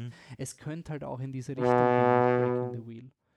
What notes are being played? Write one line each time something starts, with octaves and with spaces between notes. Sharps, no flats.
B2